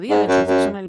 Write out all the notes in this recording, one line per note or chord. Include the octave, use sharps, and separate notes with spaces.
G#2
F#2
F#2